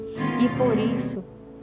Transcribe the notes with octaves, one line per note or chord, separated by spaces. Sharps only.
D#3 G#3 A#3 B3 C#4 F4
D#2 B2 G3 G#3 C4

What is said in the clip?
e por isso,